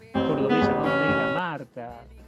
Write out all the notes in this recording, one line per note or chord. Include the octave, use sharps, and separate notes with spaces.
A1 C4
G#3
B3
A1
E3 C#4
A1